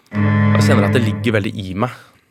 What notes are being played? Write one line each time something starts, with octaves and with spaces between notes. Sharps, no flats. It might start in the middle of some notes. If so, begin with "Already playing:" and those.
G#2 D3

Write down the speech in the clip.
Jeg kjenner at det ligger veldig i meg.